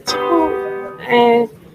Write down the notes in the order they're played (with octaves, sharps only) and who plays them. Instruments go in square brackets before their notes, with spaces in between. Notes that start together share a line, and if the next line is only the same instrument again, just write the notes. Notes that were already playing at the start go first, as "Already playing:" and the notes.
[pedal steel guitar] B3 G4 C6 [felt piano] B4 D#6